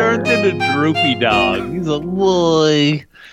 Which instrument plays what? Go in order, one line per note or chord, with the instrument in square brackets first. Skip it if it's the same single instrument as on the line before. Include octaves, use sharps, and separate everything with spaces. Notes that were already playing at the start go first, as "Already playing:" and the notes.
Already playing: [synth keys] G#2 F3 B3 F4 G#4
[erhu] D#5
G5
F5
[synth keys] C2 C3 G3 B3 F4 [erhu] D#5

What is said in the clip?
turns into droopy dog. He's a boy,